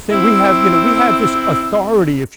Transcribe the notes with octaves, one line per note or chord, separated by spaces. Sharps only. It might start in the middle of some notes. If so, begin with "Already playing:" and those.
C4 E4